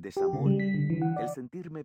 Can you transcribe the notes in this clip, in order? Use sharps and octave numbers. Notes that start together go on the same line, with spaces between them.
G4
C#3
G3
B6
D3
E3
F#5
D5